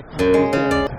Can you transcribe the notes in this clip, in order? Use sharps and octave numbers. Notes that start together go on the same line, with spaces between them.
F#2
G#3
C#3
D5